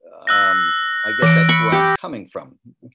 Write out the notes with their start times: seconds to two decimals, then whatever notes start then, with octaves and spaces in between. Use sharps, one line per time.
0.27 E6 F#6 A#6
1.22 E3 A#6 D7
1.49 B5 C#6
1.72 G4